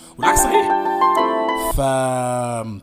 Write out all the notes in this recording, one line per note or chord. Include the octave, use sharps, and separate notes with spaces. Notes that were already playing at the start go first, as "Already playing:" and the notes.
G3 D4 F4 A5
G5
A5
G5
A5
C6
A3 C4 E4 B5
B5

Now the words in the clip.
والعكس صحيح. ف